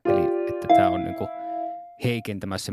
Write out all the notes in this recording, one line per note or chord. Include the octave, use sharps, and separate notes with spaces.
F4 G4 D5
E4 F5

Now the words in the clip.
Eli että tämä on niin heikentämässä